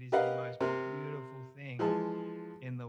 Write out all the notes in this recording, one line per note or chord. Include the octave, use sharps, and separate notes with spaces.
G4 A#4 B4 D#5 F5 F#5
C3 C4 A#4
E3 F3 G#3 G#4 A5